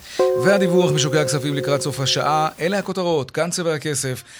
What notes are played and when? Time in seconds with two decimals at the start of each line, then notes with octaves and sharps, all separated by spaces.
0.19 F#4 C5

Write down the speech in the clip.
והדיווח משוקי הכספים לקראת סוף השעה, אלה הכותרות, כאן צבע הכסף.